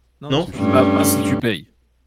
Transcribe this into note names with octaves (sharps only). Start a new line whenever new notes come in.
G2 A3 C#4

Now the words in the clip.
Non, Non non, C'est fini, Pas, si fini. tu payes.